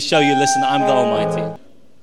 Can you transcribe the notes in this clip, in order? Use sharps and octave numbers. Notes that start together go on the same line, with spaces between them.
G5
G#3
F2 A2 E3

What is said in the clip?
show you listen, I'm the Almighty.